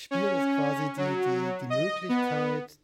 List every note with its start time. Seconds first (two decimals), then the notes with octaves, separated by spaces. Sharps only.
0.11 C#4
0.97 F#3
1.70 D#5
2.09 B3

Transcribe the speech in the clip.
Spielen ist quasi die, die, die Möglichkeit,